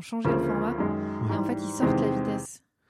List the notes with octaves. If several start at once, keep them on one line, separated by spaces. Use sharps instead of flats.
D2 C#3 F3 A#3
F#2 D#3 G#3
G#2 E3 G3
E2 C3 D#3 G#3 C4